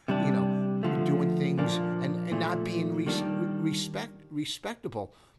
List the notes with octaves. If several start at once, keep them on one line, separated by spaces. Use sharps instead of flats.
C3 G3 D4
D3 F3 A3
A#2 F3 A#3 D4
A#2 F3 A3
D#3 G3 A#3 D4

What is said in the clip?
you know doing things and and not being res- respect respectable.